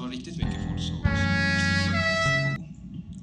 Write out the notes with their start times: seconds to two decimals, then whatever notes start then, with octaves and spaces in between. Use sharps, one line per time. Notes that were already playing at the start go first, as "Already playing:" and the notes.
0.42 E1 G2
1.05 F#2 E3 A3 C#4
1.93 E5
2.26 C#3